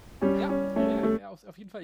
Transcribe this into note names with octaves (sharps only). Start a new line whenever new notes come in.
G3 C#4
C#4
A3 C#4
A3